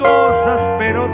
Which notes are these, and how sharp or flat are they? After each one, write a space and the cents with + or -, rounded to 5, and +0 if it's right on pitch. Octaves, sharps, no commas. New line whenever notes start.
A#4 +10 F5 +0 C6 +0